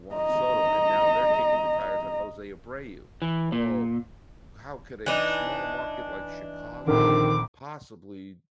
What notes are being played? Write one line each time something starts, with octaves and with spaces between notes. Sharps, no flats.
D#5 A#5
E3
A#2
E3 D4 D#4
A#1 D3 D#3 C4 D6